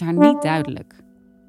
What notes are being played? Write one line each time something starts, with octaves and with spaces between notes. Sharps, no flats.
D4